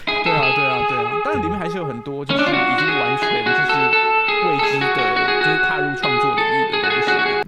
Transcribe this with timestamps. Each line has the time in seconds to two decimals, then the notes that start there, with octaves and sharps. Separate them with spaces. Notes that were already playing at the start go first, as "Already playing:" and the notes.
0.09 G#4
0.26 A4
0.43 G#4
2.30 C#4
2.39 D4
2.46 F4
2.53 F#4
2.78 F#4
2.88 G#4
3.23 G#4
3.46 F#4
3.69 A4
3.93 A4
4.28 G#4
4.59 A4
4.63 G#4
4.81 F#4
4.99 F#4
5.16 F#4
5.28 G#4
5.41 F#4
6.03 G#4
6.38 A4
6.73 G#4
6.83 F#4
6.90 G#4
7.08 F#4
7.19 F#4
7.26 G#4